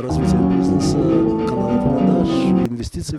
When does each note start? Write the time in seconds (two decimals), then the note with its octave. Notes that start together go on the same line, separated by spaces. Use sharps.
0.09 D#2
0.23 F#3
0.38 C#4
0.53 C#3
0.68 G#1
0.82 D#3
0.96 E3
1.12 A3
1.26 A3
1.41 A3
1.56 G3
1.71 B3
1.85 C#3
2.00 F#3
2.15 E4
2.30 C4
2.44 F#3